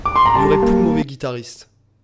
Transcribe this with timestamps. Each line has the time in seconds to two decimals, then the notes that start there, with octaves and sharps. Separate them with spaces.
0.05 D6
0.16 C6
0.26 A#5
0.35 G3 A5
0.62 A#3